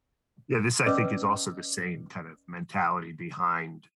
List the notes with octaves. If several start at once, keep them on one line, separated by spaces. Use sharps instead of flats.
C#4 B4 D5 D#5 D6 E6